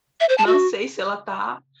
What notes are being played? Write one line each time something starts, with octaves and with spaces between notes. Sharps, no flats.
E5
C5
A5
F#4